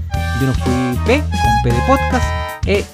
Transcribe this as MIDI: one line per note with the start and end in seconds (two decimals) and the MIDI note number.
0.11 0.51 74
0.11 0.51 79
0.60 0.89 60
0.60 0.89 65
0.60 0.89 73
0.60 0.89 74
0.60 0.89 79
0.96 1.21 57
0.96 1.21 63
0.96 1.21 75
1.33 1.59 80
1.69 2.09 72
1.69 2.09 80
2.10 2.56 63
2.10 2.56 69
2.10 2.56 75
2.10 2.56 79
2.10 2.56 82
2.10 2.56 83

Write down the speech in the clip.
Yo no fui P con P de podcast. E